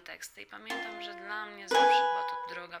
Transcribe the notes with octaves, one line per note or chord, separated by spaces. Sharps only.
F4
B4 G#5